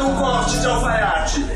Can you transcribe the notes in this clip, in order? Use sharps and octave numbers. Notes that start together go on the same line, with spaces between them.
F#2 F#5
F5
D3 F#5
F#5
D3
E5
F2 F5
F2
F#5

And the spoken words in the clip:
um corte de alfaiate?